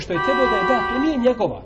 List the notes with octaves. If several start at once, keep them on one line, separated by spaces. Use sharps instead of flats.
F#4 G4 B5